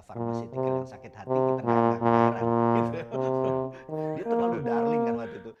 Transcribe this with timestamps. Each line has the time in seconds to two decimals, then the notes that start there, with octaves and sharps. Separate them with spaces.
0.15 A#2
0.53 C3
1.28 C3
1.64 A#2
2.01 A#2
2.39 A#2
3.14 C3
3.89 D#3
4.26 A#3
4.63 A#3